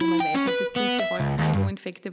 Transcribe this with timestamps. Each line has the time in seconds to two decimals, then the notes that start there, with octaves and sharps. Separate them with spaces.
0.01 E4
0.20 G5
0.35 C#4
0.47 B4
0.76 B3
1.00 E5
1.20 C#2
1.39 D#2
1.55 G2